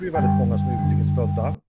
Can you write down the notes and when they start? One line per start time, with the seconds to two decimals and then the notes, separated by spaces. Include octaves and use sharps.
0.15 F#2 D3 G3 G5
0.78 F#2 D3 G3